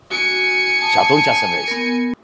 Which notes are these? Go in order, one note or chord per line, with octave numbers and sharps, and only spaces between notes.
F#4 G#5 C#7
A5 D#6
B3 A#4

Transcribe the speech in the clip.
Și atunci să vezi.